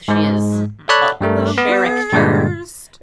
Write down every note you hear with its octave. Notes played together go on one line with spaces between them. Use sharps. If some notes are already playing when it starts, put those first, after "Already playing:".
G#2 G#3
A4 C#5 D5 A5 B5 F#6
G2 G3 A3 A#4
B3
G2 A#2 D3 G3 G#3